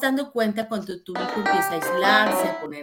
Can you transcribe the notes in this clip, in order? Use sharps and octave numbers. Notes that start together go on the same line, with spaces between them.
B3
A#4
G4
C5
C4
F#3
E4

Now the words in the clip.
dando cuenta cuando tu hijo empieza a aislarse, a poner